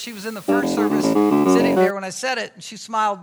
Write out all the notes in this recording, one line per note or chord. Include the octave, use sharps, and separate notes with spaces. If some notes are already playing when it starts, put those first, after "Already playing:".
G2
F1
G#2
D2
A1
G#2
D2
F#2
F#1
F#3